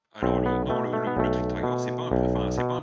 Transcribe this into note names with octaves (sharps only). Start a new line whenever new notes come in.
B1 C4
B3
B2 A3
A3
B3
B1 A3
B2
B1
B2